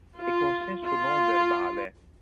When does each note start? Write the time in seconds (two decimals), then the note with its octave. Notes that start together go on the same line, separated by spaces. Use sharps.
0.19 F4
0.83 F4